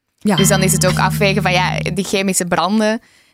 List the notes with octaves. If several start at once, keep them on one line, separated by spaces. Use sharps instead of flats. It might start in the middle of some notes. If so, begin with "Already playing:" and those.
D#2 A3 C6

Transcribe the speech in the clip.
Ja. Dus dan is het ook afwegen van ja, die chemische branden.